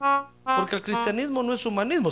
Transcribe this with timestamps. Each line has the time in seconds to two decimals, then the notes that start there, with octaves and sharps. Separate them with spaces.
0.02 C#4
0.48 C4
0.92 A#3